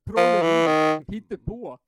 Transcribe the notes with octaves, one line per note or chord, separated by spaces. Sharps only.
F3
E3
D#3